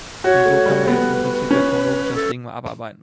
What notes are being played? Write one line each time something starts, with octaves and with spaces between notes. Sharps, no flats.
F#4 C#5
A3
G3
B3 B4
C#4
A4